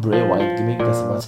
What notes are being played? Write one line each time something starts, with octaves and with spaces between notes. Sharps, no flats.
F3
F3
A#2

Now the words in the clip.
Bray Wyatt-Gimmick, deshalb